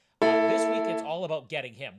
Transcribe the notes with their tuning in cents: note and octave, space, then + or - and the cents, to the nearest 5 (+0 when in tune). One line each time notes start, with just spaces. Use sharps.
A3 +45 E4 +0 A4 +0